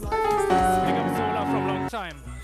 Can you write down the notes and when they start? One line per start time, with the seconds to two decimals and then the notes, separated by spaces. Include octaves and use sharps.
0.12 A4
0.24 G#4
0.37 G4
0.50 G2 F#3 F#4
0.82 D3 F3 A#3 C#4
1.15 F#2
1.47 C#3 F#3